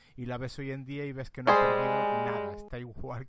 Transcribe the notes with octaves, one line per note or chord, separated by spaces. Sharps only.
G3 G#3 G#4 C5